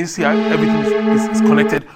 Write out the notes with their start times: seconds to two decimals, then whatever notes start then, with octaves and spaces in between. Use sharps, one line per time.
0.15 A3 G#4